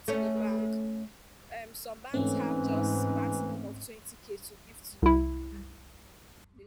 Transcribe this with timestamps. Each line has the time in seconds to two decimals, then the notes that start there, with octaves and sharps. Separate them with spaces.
0.08 A3 C#4
2.14 G#2 E3 A3 C4 C#4
5.02 C2 E4